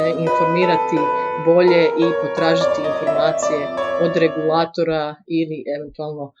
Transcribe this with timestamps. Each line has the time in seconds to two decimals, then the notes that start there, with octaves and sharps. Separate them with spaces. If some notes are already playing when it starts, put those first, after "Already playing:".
Already playing: D#5
0.27 B4
0.62 A4
0.97 B4
1.67 A#4
2.02 C#5
2.37 C#5
2.61 D5
2.84 D#5
3.07 E5
3.42 D5
3.77 C#5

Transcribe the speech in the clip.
informirati bolje i potražiti informacije od regulatora ili eventualno